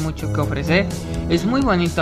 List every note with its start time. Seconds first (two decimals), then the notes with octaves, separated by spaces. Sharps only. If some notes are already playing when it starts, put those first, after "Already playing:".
0.18 G#2
0.61 F2
1.03 E2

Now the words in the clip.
mucho que ofrecer, es muy bonito